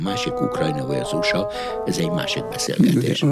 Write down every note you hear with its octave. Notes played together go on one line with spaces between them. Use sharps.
B3
B3
C4
G3
G#3
B3
A3
G#3
G3
G#3
A3
B3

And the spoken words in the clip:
másik Ukrajna vagy az USA, ez egy másik beszélgetés.